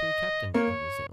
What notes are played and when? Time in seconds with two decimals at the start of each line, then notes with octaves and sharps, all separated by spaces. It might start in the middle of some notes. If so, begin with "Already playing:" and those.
Already playing: D#5
0.54 A#3 C#5